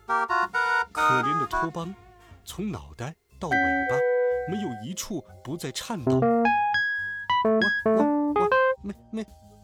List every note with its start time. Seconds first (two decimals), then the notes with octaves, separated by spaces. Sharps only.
0.09 A#3 G4 A#4
0.29 F4 F#4 A#5
0.54 A#4 B4 F#5 A#5
0.97 D#4 A#4 F#5 D#6
1.23 G#4
1.52 E4 F#4
3.51 C#4 F#5 G6 B6
3.88 B4
6.07 C3
6.22 A#3
6.45 G#5
6.74 G#6
7.30 B5
7.45 A3
7.62 G#6
7.85 A3
8.00 D4
8.36 G#4
8.52 C5